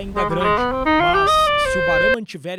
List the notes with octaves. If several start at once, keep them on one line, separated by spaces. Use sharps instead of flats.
G#3
G3
G3
G#3
B3
C4
D#4
F4
G4
D#5
D5
C5